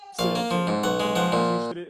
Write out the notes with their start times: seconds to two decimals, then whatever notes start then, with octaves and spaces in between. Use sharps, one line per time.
0.19 A#1 F5
0.35 A#3
0.51 F3
0.67 G#2
0.83 B1 F#5
1.00 G#3
1.16 F3 F#5
1.32 A#2